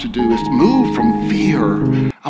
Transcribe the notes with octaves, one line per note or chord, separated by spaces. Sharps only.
G#3 G#5
A#5
D#3
G#5
D#3 A#5
G#5
G#3
G#3 G#5
D#3
D#3
G#3
C3